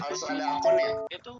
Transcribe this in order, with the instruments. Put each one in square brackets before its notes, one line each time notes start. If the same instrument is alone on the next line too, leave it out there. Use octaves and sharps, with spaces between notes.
[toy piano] F#4
C#4
A5
E5
A4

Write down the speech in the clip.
harus ada akun ya? Itu.